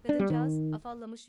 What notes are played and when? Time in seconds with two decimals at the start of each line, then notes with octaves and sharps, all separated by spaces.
0.09 D4
0.19 G3
0.30 D#3